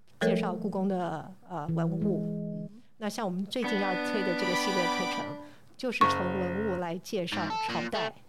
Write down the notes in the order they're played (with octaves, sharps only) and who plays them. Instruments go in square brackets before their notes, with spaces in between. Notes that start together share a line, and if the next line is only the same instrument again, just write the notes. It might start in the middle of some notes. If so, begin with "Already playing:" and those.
[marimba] F3 G3 A3 A4 A#4 C#5
[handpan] E3
G#3
[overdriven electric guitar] B3 [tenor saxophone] D4
[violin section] G5 B5 D6
[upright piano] F#1 [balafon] C#6
[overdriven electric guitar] G#2
A4
A#2
A3